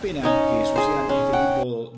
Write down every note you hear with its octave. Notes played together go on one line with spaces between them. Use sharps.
C#4 D#4 C#5
G#4 C5
C#4
F#5 G5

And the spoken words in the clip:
pena que sucedan este tipo